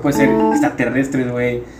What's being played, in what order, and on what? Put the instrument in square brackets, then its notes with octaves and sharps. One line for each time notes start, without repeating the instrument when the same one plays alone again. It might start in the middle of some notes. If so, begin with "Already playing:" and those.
[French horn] A3 [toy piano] D#4
[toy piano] E4
D#4
D4